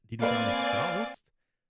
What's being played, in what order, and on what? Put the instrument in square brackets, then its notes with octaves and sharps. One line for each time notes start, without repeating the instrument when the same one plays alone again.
[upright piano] A#3 B4 [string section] C4 D5 G#5 [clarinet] F5